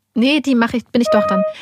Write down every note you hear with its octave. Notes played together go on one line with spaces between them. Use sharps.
D#5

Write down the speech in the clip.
Nee, die mache ich, bin ich doch dann.